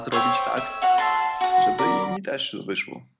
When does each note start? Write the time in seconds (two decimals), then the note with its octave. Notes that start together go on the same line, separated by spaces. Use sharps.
0.12 C5 C#5 E5 G5
0.57 E5
0.82 F#4 C#5 F#5
0.98 E5 A5 C6
1.41 F#4 F#5
1.78 A#4 D5 B5